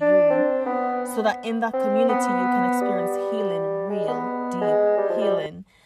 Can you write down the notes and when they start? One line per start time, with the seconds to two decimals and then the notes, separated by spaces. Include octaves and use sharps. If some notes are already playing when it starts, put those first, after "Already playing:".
Already playing: D4
0.30 C4
0.66 B3
1.73 C4
2.09 B3
2.81 G3
3.90 G#3
4.08 B3
4.61 G#3
4.97 G3
5.09 F3
5.22 G3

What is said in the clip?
you, so that in that community you can experience healing, real, deep healing